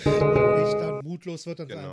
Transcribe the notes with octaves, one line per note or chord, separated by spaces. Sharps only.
D3 G#3
D3 G#3
B2 G#3